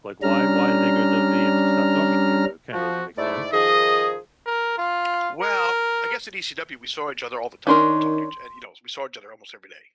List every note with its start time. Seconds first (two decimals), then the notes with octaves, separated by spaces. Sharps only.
0.23 G3 C#4 D4 A#5 F6
2.72 F3 F#4
3.17 G#2 A3 E4 D5
3.52 D#3 F3 G#4 D#5
4.46 A#4
4.78 F4
5.42 A#4
7.67 D#3 C#4 D4 A#4 C6 G6